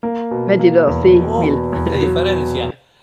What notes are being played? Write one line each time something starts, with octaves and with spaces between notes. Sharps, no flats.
A#3
B2
A#3
E2
B2
B2
E2
F#3
B2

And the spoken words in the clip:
22, sí, oh, mil. Qué diferencia.